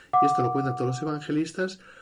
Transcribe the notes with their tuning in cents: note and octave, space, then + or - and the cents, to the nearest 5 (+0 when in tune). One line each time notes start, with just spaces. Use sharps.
F#5 -10 D6 +0